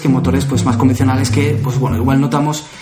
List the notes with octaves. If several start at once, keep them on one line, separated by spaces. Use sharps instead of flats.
C#3 F3
F2
C#3
G#2 F3
G#2 A#3
G#2 B3
G#2 B3
G#2
G#2
C#3
C#3
C#3
F#2 A#3
C#3